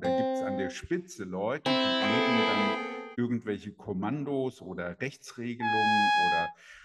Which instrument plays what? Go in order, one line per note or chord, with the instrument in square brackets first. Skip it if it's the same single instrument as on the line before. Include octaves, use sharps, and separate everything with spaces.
[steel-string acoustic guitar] C4
[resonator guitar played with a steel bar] C4 [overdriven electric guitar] E4
[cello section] A#3 B3 A4 [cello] G#4 G5
[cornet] G#5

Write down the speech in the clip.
Da gibt's an der Spitze Leute, die geben dann irgendwelche Kommandos oder Rechtsregelungen oder